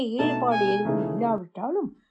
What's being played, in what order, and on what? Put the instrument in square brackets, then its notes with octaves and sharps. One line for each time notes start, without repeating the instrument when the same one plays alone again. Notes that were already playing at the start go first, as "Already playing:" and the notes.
[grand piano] B2 A3 D#4 A4 [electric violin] A5
[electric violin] G#5
[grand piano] C#3 E3 A3 D#4 G#4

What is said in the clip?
ஈடுபாடு எதுவும் இல்லாவிட்டாலும்